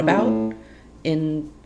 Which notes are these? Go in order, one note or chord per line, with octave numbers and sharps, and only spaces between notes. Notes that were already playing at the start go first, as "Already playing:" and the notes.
D#3
C#3
A#2
A2